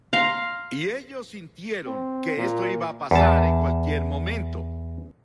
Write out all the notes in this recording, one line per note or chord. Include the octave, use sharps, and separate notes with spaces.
F5 A#5 C6
C4
A#2
E2 A5